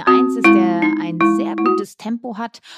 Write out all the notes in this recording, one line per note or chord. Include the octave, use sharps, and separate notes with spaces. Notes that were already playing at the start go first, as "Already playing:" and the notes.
C4 F#4
G#3 E4
D#4
G#3 E4
A3 E4
F#4